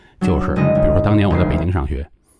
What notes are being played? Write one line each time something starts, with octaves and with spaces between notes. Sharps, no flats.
F#3 D4 E7
F#1 D3 G#3 D#5
F#1
F1 D2 C7